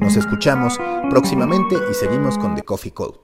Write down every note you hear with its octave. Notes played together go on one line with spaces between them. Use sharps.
G#3
F6
B3
F4
C#4
G3
A#3
C#6
B4
G#3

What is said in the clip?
Nos escuchamos próximamente y seguimos con The Coffee Call.